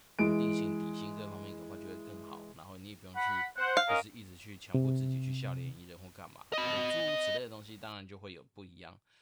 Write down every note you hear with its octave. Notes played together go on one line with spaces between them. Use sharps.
E3 G#3 D7
F#5 B5
C5 F#5
F5
C#4 A#4 D#5
C3
D#5 B5